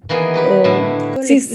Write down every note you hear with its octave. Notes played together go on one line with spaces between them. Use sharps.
D#3 E3 A#3 B3 G#4
F#3 G4 B4
A2 D3 G3 E4